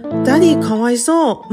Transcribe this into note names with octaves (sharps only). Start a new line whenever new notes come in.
D4
A2 E3 A3 E4
E4
E4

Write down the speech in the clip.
ダディかわいそう。